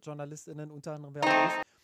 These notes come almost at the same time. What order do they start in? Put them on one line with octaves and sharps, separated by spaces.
D#4 C4 A3